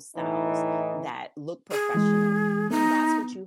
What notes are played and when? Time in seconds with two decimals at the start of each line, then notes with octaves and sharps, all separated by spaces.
0.17 A2 E3 D#4
1.71 G#4
1.94 E3 G#3
2.71 B3 D#4